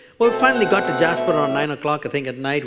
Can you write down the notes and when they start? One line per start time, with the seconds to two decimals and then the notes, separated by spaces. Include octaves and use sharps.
0.23 B2 A3 C4 A4
0.39 E5
0.54 F#5
1.16 E5
1.47 A2 G3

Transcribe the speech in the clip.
Well, we finally got to Jasper around 9 o'clock, I think, at night.